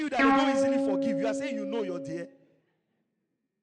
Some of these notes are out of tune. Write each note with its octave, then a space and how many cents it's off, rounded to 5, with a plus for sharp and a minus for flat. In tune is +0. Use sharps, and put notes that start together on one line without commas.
C#4 -20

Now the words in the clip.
you that they don't easily forgive. You are saying, you know, your dear.